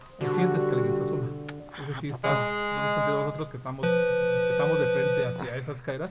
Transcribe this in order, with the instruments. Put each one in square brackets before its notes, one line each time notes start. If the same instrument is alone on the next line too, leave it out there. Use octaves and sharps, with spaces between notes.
[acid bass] D3 [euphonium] G3 [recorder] F#4
[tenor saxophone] G#3
[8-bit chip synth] F3 B4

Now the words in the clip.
o sientes que alguien se asoma. Ese sí ¿a estás, lo hemos sentido nosotros que estamos, estamos de frente hacia Ah, esas caderas.